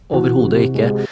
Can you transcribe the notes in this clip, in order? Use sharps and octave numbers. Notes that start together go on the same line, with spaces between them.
E3 F#4 F#5
C3
C3
G#3